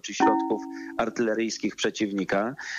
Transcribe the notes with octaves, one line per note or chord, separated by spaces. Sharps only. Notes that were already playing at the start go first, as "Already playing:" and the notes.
C#4 E4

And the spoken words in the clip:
czy środków artyleryjskich przeciwnika.